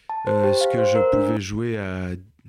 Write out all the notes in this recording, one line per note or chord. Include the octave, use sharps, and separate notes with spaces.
A5
C5
G4
F5
C5
A#4
D4